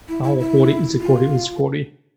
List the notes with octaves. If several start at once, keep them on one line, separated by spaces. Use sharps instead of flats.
E4
E4
E4
F4